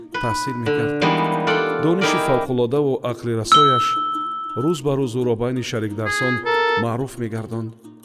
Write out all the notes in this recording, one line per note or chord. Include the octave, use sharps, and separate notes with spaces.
B4
D3
E3 G3 G#3 A#3 B3 D#4
F4 A4 D5 F#5 G5
D#4 E4 G4 G#4 A#4 D5
E6 G7
G#4
A4 A#4